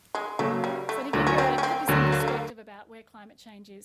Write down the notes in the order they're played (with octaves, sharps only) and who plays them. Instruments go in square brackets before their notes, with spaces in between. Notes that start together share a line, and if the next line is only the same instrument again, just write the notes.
[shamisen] G#3
[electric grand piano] C#3 F#3 A#3 [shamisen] A3
[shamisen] G3
A3
[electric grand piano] D2 D3 F#3 [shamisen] A#3
[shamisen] C#4
C4
C#4
C4
[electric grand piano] D2 D3 F#3 [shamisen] A#3
[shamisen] A#3
A3
A#3